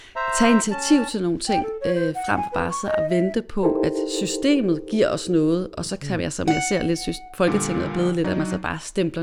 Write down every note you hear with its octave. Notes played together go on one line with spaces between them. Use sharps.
C5 E5 A#5
C#4 A5
G5
A4
C#5
C5
F#5
G#5
B4
C#6
D#5
E5
D#4 E4 G4 A4 A#4 C5
F#5
A#2 D3 G3
F#3 D4 D#4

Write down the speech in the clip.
tage initiativ til nogle ting, øh, frem for bare så at vente på, at systemet giver os noget, og så kan mm. jeg, som jeg ser lidt, synes, Folketinget er blevet lidt, at man så bare stempler